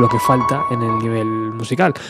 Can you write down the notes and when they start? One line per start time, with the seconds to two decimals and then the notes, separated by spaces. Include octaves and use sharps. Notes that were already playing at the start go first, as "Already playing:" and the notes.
Already playing: C#6
0.09 B5
0.25 C#6
0.40 C#6
0.57 C#6
0.89 C#6